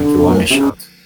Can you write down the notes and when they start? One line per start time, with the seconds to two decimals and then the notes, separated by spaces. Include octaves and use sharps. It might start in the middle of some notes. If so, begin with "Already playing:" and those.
Already playing: D3
0.51 C3
0.55 C#3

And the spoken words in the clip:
É que o homem é chato.